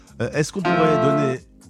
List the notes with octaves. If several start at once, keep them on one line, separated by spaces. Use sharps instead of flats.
F3 A3 E5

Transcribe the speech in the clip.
euh, est-ce qu'on pourrait donner